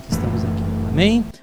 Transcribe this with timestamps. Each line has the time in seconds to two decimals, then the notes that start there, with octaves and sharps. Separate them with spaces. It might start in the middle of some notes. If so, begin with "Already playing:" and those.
0.12 F#1 F#2 E3 A3